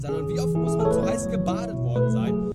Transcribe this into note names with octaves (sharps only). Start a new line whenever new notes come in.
C#4 G#4
E3
E4 G#4
G#4
A3 A4
C#5
B4
B3 C#5
F#3
E4
B2
A3 B4
F#3
G#4